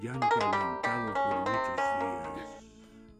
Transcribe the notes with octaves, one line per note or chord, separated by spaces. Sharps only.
A#3
G#4
A#4
D#3 G#3 G#4
G3 G4
C3
C3 G3 G4
A#3
C#4
D#3
C4
C3
C3 C#4
A#3
D#3